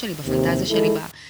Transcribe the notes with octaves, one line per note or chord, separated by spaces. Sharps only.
D#2 C3
D#3 G#3 E4 A4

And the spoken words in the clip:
שלי, בפנטזיה שלי, ב...